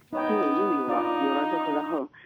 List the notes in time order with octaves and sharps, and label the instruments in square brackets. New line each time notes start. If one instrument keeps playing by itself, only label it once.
[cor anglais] B3 [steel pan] D#4 C#5 G5
[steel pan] D4 F4 D5 [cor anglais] D#4